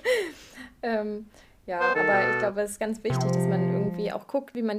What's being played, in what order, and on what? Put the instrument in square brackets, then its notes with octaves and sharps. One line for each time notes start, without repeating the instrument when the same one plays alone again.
[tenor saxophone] B3 [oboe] C5
[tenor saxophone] D#3 [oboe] A4
[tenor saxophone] B2
[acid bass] C3 [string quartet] F3